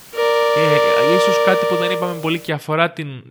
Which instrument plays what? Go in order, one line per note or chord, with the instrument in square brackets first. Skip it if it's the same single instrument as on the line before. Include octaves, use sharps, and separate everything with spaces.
[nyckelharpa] A#4 D5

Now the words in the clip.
ε, ίσως κάτι που δεν είπαμε πολύ και αφορά την